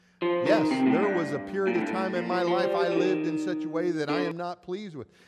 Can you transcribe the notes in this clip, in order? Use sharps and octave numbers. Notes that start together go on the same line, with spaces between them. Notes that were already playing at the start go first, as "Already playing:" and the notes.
F3
D#3
C3
A2
G2
A#2
A2
G2
A2
A#2
F3
F3
G3
G3
F3
D#3
D3